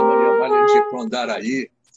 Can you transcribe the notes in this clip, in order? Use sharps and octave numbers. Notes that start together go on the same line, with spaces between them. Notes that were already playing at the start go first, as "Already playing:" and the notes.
Already playing: C4 G4 A#4
G#4